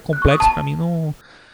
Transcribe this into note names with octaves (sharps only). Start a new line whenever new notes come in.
F#6
C#6
D#6
A5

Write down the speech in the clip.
complexo para mim num,